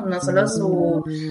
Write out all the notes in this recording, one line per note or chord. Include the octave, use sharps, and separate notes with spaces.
C#3
A3
E3
D4
D#3
D#3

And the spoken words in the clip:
No solo su,